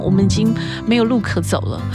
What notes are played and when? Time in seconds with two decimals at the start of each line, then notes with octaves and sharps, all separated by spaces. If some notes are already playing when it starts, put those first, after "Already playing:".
0.08 C#3
0.15 F3
0.22 A2
0.29 F#2
0.36 E3